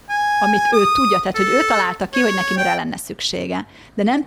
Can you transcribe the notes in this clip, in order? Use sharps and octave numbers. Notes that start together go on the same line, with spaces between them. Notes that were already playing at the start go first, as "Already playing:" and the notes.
G#5
D#6
A4
C#5
G5